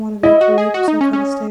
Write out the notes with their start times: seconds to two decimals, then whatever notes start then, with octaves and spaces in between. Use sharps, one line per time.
0.23 E4 D#5
0.41 F#4
0.58 G#4
0.74 F#4
0.88 D#4
1.01 C#4
1.13 C#4